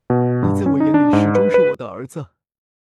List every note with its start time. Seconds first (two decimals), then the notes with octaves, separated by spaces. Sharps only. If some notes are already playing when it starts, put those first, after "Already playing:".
0.10 B2
0.43 G2
0.66 C#4
0.80 D#4
0.94 D4
1.13 G#2
1.35 B4
1.54 B4